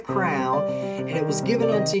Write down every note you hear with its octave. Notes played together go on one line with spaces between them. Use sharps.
C3
G3
C3
G3 D5
C3
G3
C3
D#3
G3
C3
C3 D5
D#3 D#5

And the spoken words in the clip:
crown, and it was given unto